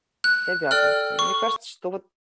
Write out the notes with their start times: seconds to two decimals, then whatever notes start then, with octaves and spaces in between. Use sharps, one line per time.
0.24 F#6
0.71 A4 D5 G5 F6
1.19 C#6